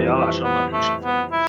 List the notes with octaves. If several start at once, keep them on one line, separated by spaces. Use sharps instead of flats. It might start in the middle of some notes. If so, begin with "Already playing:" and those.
Already playing: F2 E3 G3 C4
A3
B3
A3
B3
E4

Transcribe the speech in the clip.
Ja, jeg skjønner kanskje for